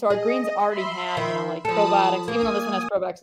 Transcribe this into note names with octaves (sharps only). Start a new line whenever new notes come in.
G#4 D#5
E5 B5 C6
D#3
F3 A4 A5 B5 D#6
A#3 G#5 D#6